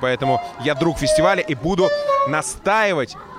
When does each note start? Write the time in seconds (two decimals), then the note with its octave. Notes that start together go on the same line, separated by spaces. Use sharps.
0.23 F5
0.76 E5
1.02 D#5
1.81 D5
2.07 C#5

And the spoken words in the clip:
Поэтому я друг фестиваля и буду настаивать